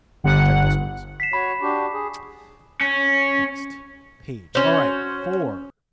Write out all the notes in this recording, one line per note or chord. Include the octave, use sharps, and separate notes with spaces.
G1 F#5
B6 C7 E7
F#4 C#5 B5
D4 F#4 G4
G#4
C#4
C#4 F#4 C5